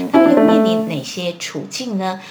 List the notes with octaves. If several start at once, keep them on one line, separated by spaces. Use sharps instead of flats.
E4
D4
A3
A3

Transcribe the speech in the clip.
他们又面临哪些处境呢？